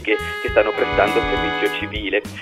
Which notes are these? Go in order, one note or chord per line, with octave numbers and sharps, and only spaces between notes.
G#4
E2 D4 B4 F#5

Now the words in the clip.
che, che stanno prestando servizio civile.